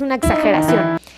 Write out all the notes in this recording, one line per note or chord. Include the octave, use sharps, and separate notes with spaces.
E4
D#4
D4
D#3 D#4
E3 E4